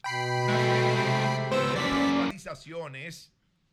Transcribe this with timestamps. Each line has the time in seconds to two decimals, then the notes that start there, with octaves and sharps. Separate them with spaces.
0.04 B2 G5 B5 C7
0.48 G#3 A3
0.96 C3
1.52 C#2 B3 C5 E6
1.76 F#2 A#3 C#4 D5 B6